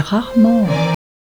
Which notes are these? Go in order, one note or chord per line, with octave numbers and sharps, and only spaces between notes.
C5
D#3 E3 C4 D5 G#5 A#5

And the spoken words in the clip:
rarement